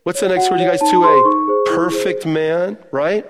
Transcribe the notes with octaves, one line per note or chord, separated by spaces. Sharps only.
C#5
F#4 F#5
C#5
D#4 A5
A5
G#4 C5 C6
C6
D#4 C#6
G#4 C5
E4
G#4 C5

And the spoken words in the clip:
what's the next word, you guys? To a perfect man, right?